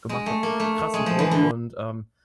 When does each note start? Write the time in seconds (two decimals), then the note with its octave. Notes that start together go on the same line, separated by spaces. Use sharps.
0.09 G#3
0.26 A3
0.43 A#3
0.60 A3
0.94 G#3
1.06 F3
1.19 E3
1.31 D3